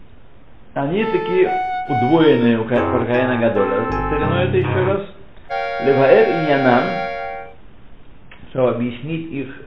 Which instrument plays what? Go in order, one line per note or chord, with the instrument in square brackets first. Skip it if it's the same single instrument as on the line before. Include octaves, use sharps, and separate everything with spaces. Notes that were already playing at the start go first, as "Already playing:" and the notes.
[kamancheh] A4
F#5
F#5
A#4
[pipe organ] F#2 C4 [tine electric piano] E4 G#4
[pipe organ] A2 [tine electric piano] G#5 G#6
[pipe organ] C4 A4
[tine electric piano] G1 G#5
G2 C3
[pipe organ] G#2 B2
[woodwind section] A#4 C#5 F5 G5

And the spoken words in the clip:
они такие удвоенные у Пархаяна Гадоля. Повторено это еще раз. Леваэр и Янам, чтобы объяснить их